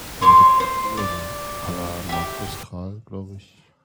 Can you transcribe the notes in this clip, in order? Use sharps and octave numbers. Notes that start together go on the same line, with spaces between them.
C5 C#5 C6 D6
C5
D5 D6
G4 E5